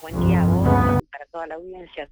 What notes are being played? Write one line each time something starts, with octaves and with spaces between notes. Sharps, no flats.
G1 C2 F2 F3
D2 G2 C#3 B3